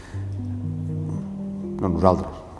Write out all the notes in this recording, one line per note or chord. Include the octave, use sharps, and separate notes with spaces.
G2
B3
D#3
D#3
G3
G3
F4
G3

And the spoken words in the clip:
No nosaltres,